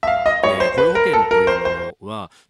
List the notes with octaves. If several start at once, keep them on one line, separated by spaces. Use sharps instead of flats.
E5
F5
D#5
C#5
C5
B4
A#4
A4
A#4
C5
C5